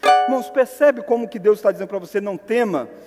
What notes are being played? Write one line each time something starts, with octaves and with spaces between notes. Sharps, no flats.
G#4 D5 F#5